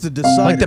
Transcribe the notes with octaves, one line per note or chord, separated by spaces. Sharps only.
C3 F5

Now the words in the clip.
the decider. Like the